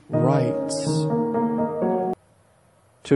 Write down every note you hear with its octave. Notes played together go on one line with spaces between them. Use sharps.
D#3 D#5
C#4
C#4
D#3
A#3
A#3
A#3 D#5
F#3 C#5